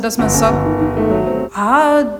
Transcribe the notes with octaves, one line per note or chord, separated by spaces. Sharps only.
G1
G1
G1
D#3
D#3
A3
F#3
C4